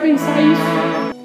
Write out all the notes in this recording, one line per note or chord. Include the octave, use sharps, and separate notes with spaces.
E3 A3 C#4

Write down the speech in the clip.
pensar isso.